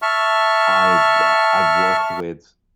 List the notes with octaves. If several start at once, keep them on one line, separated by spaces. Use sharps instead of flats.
E5 A5 C#6 F6